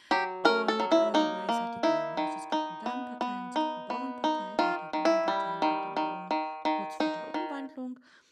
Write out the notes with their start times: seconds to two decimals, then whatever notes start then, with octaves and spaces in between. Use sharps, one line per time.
0.11 F#3 G4
0.45 C#4 A#4
0.68 A4
0.80 F#3
0.92 E4
1.14 A#3 D#4
1.49 A#3
1.83 D#4 E4
2.17 D#3
2.52 D#4
2.86 B3
3.21 B3
3.56 D#4
3.90 B3
4.24 D#4
4.59 D#3 F4
4.93 D#3
5.05 E4
5.28 G3
5.62 D#3
5.97 D#3
6.31 D#3
6.65 D#3
7.00 D#3 D#4
7.34 D#3